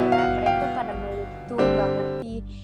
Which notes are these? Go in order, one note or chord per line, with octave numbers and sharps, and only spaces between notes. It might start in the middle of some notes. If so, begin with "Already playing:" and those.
Already playing: B2 F#3 B3 E4
F5
F#5
F5 G5
D3 G3 C4